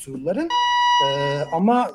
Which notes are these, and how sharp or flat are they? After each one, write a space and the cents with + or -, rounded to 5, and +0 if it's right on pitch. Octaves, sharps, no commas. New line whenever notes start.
B5 -30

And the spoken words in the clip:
tool'ların. E, ama